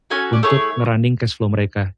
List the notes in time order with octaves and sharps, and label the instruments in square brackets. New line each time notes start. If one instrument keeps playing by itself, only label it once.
[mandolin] C#4 F#4 A4 G#5
D5
A3 E4 G#4 C#5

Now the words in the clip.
untuk ngerunning cash flow mereka.